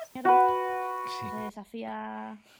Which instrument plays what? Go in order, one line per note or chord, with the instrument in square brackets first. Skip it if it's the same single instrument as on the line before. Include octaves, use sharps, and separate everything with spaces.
[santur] F#4 B4